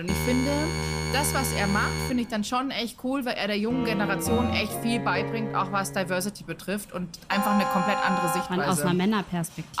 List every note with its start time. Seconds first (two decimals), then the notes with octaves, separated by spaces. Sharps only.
0.08 D#2 C#7
3.70 D#2 E3 A#3 C4
4.24 F2 A2 F3 C#5 D#6
4.69 C#3 A#3 F4
5.15 A#4 D5
7.30 C4 G#5 F6